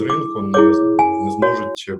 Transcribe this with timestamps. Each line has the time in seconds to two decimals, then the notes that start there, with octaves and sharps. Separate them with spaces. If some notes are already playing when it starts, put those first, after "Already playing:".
Already playing: E4 G#4
0.10 D6
0.54 E4 G#4 C#5 D6
0.99 G#5
1.42 F#4 C#5